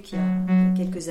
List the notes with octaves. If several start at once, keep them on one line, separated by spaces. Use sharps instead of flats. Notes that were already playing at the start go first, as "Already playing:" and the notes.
F#3
F#3